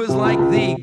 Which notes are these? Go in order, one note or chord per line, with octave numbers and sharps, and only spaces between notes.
C3
C#2
C#2
C3